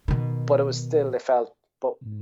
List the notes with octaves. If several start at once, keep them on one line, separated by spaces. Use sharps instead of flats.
B2 D#3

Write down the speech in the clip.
But it was still they felt, but mm.